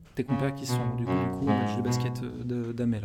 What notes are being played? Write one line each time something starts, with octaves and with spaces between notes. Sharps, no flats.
C#3
B2
F#2
G#2
B2